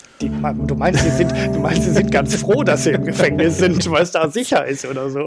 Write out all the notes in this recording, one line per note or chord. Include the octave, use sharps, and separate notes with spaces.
D2
D2
C3
G3
D2
D2
C3
G3
F#2
F#2